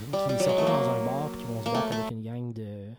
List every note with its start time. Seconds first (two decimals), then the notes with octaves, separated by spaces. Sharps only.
0.13 G3
0.29 G3
0.40 F#3
0.49 G#3
0.58 A3
0.67 A#3
1.66 A#3
1.75 A3
1.92 A3